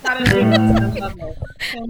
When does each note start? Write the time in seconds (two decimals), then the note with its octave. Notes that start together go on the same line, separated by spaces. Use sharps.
0.20 B3
0.30 G3
0.41 A2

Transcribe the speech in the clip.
Gotta do it. I love it.